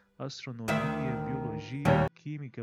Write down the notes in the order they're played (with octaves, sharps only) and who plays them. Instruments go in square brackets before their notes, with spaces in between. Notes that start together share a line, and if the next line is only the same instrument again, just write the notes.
[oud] D2 D#3 E5
[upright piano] D#2 C#5 [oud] A#2 G3